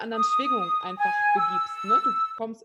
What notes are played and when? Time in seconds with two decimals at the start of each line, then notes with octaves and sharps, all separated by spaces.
0.13 D#6
0.98 G#5
1.37 E6